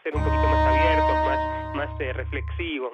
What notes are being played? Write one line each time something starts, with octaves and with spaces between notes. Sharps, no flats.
D2 G#2 D#4 C6